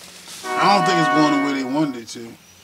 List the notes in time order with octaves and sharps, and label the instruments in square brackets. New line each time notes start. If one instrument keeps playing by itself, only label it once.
[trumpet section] B3 D#4 F#4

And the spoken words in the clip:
I don't think it's going the way they wanted it to.